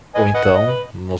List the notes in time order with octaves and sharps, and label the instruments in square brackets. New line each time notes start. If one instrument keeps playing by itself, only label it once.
[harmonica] B4 D#5 G#5
B4 D#5 F#5
D#5
B4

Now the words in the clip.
Ou então, no